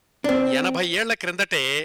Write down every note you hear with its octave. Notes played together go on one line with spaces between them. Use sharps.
D4
C4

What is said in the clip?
ఎనభై ఏళ్ళ క్రిందటే